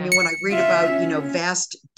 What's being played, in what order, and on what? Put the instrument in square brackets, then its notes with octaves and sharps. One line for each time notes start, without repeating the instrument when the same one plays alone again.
[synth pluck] C#7
[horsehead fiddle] F4 E5
C#4